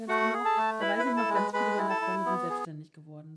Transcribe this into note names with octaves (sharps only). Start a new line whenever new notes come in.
A3 F#4 F#5
G#4
A4 A5
A3
E4 B4 B5
B4 B5
E4
A4 A5
G#3
B4 B5
G#3 B4 B5
E4
A4 A5
E4
B3
G#4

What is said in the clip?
ganz genau. Da weiß ich noch, ganz viele meiner Freunde sind selbstständig geworden.